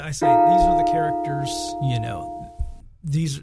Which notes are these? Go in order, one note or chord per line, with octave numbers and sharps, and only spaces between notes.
D#4 F4 G#4 A4 F5 A#5